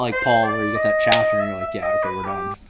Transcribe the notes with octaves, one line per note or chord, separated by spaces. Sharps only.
C5
D5
D#5
E5
E5
D#5
B4
G4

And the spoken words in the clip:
like Paul where you get that chapter and you're like, yeah, okay, we're done.